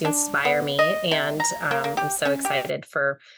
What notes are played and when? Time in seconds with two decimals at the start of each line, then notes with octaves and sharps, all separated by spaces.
0.05 D4
0.45 B3
0.79 D#5
1.11 C3
1.40 A#5
1.71 A#3
1.84 A#3
1.97 G4
2.25 C#4
2.45 G4